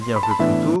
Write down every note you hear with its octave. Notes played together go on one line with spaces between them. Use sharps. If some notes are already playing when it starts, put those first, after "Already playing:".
Already playing: C6
B5
A5
B5
A2 E3 B3 D4 E5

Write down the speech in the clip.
dit un peu plus tôt,